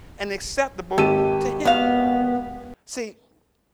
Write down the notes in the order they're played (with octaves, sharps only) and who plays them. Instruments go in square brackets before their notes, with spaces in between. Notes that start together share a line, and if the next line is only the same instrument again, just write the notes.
[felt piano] G#1 G4 D#7 [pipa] A4
[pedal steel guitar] B3 [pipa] F#4 F5